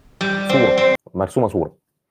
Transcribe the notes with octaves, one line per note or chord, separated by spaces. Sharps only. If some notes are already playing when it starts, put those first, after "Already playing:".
G3
C4
C4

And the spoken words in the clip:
صورة مرسومة صورة.